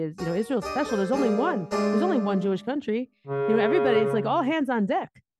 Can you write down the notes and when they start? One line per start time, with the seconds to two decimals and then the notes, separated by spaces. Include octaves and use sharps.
0.19 F#4 A#4
0.62 D4 G4 D#5
0.85 A4 C5
1.13 G3 A#3 G#4
1.71 G#3 A3 D4 F4 G4 D5
3.27 C#3